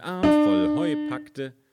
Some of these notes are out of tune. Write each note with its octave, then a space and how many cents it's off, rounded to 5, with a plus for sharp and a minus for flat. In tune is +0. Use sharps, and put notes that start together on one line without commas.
D4 +35